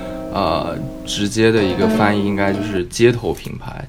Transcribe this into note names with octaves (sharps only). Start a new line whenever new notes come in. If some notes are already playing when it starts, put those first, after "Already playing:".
Already playing: F#2 D#3 F#3 C4
D#2 D#3 F#3 C4
B3
A3
F#3
G#3
A3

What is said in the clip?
呃直接的一个翻译应该就是街头品牌。